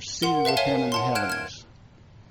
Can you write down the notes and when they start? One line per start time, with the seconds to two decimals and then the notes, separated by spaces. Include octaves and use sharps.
0.22 A#4 F#5 C6
0.45 B4 E5 F5 A5
0.57 A#4 C#5 E5 F5 G#5
0.92 F#5 A5 C6
1.15 F6 F#6 G#6 D7 E7
1.30 F6 G#6